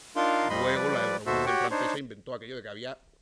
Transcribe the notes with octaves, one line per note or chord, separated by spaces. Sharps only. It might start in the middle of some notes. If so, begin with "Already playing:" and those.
D4 D#4 F4 A#4 F5 C6
F2 F3 G3 D#5 B5 C6
F3 G3 B4 D5
D#2 B2 F#4 A4 C5 E5
F#4 G4 C#5 F#5 G5
D4 D#4 C5 C#5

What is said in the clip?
Luego la Revolución Francesa inventó aquello de que había